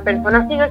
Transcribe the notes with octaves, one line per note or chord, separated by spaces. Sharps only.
A#3
A#3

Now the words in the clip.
persona sigue